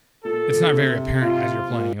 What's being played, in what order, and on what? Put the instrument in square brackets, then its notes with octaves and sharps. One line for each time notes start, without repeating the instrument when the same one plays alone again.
[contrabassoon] A#2 [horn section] A4
[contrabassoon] D3
C3
[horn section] F4
[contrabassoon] A#2